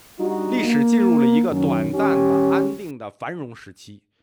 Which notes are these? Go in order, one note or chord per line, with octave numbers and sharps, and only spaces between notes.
G3 D4 D#4 F#4
A#3
F#2 D#3 F#3 C#4
D#3 G3 C#4 G4